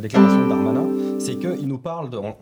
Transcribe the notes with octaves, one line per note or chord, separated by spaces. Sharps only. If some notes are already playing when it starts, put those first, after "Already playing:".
G3 C4 D4 G4 A4 G5